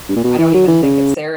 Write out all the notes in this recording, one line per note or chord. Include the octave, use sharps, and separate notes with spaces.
G2
A#2
B2
E3
F#3
E3
C#3